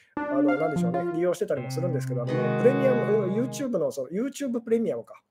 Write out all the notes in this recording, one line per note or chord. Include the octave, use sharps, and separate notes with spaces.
D4
F5
F3
F4
C3
D#3 G#3 F#4 D#5 B5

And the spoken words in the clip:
あの、なんでしょうね、利用してたりもするんですけど、あの、プレミアム、YouTube の、その YouTube プレミアムか。